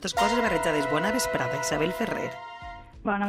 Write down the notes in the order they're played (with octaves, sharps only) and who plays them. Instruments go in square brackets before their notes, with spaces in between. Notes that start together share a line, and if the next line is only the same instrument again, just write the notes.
[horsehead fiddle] B4 E5 [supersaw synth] F5 A#5 C6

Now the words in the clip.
dues coses barrejades. Bona vesprada, Isabel Ferrer. Bona